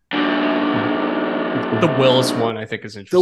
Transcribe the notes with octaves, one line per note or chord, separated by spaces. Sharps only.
F#2 D3